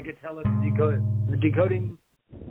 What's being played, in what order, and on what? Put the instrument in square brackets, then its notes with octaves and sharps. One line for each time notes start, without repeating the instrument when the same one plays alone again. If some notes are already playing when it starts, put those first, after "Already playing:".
[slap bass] G#2 B2 G#3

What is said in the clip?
could tell him the decode the decoding